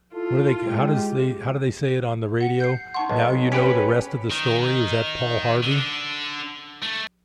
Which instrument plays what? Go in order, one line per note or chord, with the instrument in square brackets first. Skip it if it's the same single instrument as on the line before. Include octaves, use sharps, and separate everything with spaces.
[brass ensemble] E4 A4 [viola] F4
[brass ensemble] G#3 G4
[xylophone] F#5 C#7
G6 C7
[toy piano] D#4 A5 C6 [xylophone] F#5 C#6
[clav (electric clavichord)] B1 [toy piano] C5 D#5 E5
[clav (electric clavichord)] C#4 G4 B4 [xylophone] B6 C#7 D7
[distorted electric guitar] D#3
D3
A3